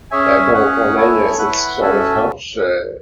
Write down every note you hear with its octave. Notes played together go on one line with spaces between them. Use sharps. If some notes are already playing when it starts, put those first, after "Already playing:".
C#4 G#4 C#5 E5 G#5
C#4 G#4 C#5 F#5
E4 A4 C#5 G#5
E4 B4 F#5
C#4 F#4 A4 E5 G#5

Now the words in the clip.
Euh, qu'on qu aille euh, cette discussion-là franche, euh,